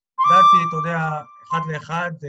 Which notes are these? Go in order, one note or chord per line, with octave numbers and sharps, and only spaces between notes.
C6
D6
C6